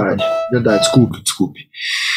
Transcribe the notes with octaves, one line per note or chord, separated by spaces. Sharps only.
E5
E5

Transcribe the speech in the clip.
Verdade, verdade, desculpe, desculpe.